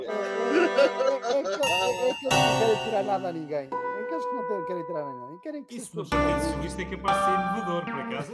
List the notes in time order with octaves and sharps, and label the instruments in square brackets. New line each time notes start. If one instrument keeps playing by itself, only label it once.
[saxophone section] G3 B3 G4 E5
[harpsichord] A5 A#5
C3 D4 F#4 G4 A5 A#5
[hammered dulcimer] B4
[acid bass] C2 [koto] D4
[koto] G3 [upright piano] G5 [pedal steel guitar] D6
[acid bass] A#3